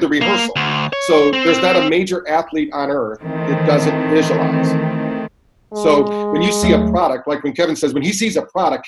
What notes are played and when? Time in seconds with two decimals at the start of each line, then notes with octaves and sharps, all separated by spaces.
0.21 A#3
0.56 D2
0.93 C#5
1.33 C4
3.21 D#3 E3 A3 C4
5.73 G#3
6.62 D#2 F#3 A3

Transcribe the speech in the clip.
the rehearsal. So there's not a major athlete on earth that doesn't visualize. So when you see a product, like when Kevin says, when he sees a product,